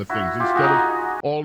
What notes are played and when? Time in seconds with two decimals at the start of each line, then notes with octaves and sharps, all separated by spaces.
0.09 E4 F#4
0.40 F4 G4
0.55 F#4 G#4
0.63 D#4